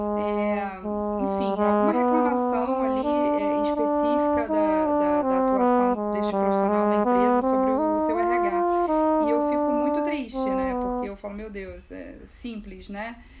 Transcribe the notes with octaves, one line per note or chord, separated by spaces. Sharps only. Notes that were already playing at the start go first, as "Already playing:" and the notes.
Already playing: G#3
G#3
G3
G#3
B3
B3
C4
D4
D4
D4
D#4
D4
C4
B3
G#3
G3
G#3
B3
C4
D#4
F4
F4
D#4
D4
C4
B3